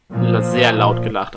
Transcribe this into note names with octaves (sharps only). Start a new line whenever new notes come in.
A#2 F3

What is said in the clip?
sehr laut gelacht.